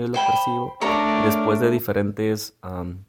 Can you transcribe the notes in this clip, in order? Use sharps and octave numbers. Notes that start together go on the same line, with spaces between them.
C5 G5 B5
A3 D4 A#4 C#5 A#5